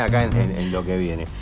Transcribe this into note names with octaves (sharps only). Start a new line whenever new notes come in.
A#2
F2
A#2
F#3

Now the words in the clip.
acá en, en- en lo que viene.